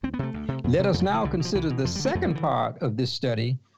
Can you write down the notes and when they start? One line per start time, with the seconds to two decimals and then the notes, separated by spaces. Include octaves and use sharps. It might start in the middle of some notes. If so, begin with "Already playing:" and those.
0.03 D2 C4
0.14 B3
0.19 C3 A3
0.34 D2
0.48 C3
0.64 F2
0.79 C3
0.94 F2 A3
1.00 F3
1.04 G3
1.09 C3 E3
1.24 C2 D3
1.40 B2
1.45 F3
1.55 C2 E3
1.70 B2
1.85 F2 F3
1.95 D3 G3
2.05 A3
2.15 F2 A3
2.25 G3
2.30 D3 E3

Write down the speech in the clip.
Let us now consider the second part of this study,